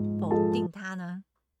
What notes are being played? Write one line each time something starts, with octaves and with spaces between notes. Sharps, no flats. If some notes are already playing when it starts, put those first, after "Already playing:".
Already playing: G#2 F3
F3 G#3 A4 A5